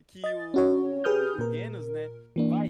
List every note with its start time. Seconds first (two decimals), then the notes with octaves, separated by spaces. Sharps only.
0.24 D#5 A6
0.54 C#4 F#4 C#5
1.04 G4 G#4 B4 D#6 F6 G6
1.38 A#2 A#4
2.36 E3 A#3 D4